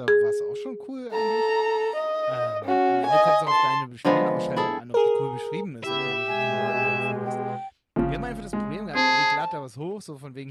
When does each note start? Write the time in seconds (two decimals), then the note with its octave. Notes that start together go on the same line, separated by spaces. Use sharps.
0.08 G#4
1.11 A4 A#5
1.95 D#5
2.64 C#4 F#4
3.06 D#5 G#5
3.47 A5 C6
4.05 D3 F3 G#3 B3
4.56 E4 G#4 A4
4.94 G#4 A#4
5.84 C#3 B3 E4 G4 E5
6.28 B2 G#3 G#5
7.25 G5
7.96 G1 C#3 F3
8.53 G#3
8.95 C4 G#4 A5